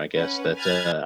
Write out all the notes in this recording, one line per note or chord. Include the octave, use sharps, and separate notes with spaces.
C#4 B4 F#5
G#5 B5 F6 F#6 G#6 A6